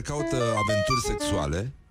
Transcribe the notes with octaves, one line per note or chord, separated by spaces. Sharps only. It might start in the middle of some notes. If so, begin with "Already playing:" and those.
E4
D5
C6
D#5
D6
G#4
D4